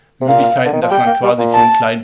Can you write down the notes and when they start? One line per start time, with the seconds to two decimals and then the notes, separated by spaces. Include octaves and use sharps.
0.21 C3
0.28 A#2 F5
0.65 D3
0.73 D#3
0.82 F3
0.91 G3 G5
1.06 A#3
1.23 G3
1.39 A#2
1.54 A5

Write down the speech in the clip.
Möglichkeiten, dass man quasi für einen kleinen